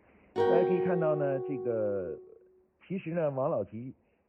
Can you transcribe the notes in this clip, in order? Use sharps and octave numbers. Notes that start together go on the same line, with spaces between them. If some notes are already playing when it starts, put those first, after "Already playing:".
F#4 A#4 G5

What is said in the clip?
大家可以看到呢，这个。其实呢，王老吉